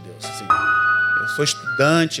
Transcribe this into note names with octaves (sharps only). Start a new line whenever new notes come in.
D#6 F#6
F6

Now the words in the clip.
Deus. Assim. Eu sou estudante,